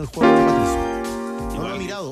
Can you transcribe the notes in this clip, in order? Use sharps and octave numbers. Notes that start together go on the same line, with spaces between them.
A#3 C#4 F4 G4